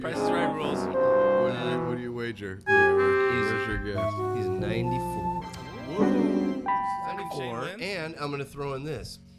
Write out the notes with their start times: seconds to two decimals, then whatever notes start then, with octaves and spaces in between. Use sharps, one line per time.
0.13 C#2 G#3 C4 D4 D#4 G#4
0.60 C2 F#2 B2
0.94 C2 G2 F#4 C5
1.57 B2 E3
2.68 G4 G#5
2.99 C4
3.95 G#2 E5 C#6
4.17 F#4
4.58 B1 F3
4.84 A5
5.99 G3 G#3 B3 C#4 D4 F#4
6.66 G5 B5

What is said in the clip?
Price is right rules. What do you What do you wager? Yeah, what, he's- what's your guess? He's 94. Whoa! Does that mean Shane 94. And I'm going to throw in this.